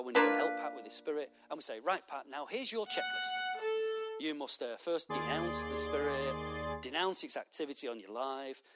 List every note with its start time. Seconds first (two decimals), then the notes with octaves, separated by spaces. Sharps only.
0.15 A#3 D4 F4 B4
2.90 F#5
3.61 A4
5.09 D#2 G#4 D5 C6 A6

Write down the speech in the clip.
We're going to help Pat with his spirit. And we say, Right, Pat, now here's your checklist. You must uh, first denounce the spirit, denounce its activity on your life.